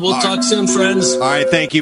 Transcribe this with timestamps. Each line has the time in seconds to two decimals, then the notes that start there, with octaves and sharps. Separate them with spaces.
0.08 B3
0.38 B3
0.69 F#4
1.00 C5
1.31 C5